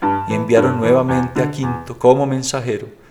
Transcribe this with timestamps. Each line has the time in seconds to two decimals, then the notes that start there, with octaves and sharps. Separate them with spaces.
0.02 G2 A5
0.30 E3
0.56 G2
0.83 E3
1.08 E2
1.36 D3
1.63 E2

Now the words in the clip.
y enviaron nuevamente a Quinto como mensajero